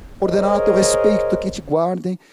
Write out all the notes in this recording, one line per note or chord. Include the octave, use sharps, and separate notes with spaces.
G#4 A#4 C5 C#5 D#5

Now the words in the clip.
ordenarão a teu respeito que te guardem,